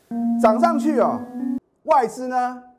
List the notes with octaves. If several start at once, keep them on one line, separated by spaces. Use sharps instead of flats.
A#3
B3
C#4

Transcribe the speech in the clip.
涨上去啊，外资呢